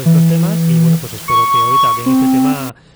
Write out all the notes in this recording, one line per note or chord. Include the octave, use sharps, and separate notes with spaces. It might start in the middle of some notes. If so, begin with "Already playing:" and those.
E3
C#6
C4